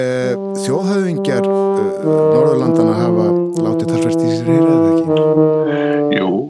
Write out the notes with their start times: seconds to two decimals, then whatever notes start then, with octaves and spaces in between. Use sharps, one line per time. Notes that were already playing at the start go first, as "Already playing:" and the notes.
0.23 G3
1.14 G3
2.04 D#3
2.64 E3
2.96 F3
3.55 E3
3.85 E3
4.46 E3
5.07 D#3
5.36 D#3
5.66 D3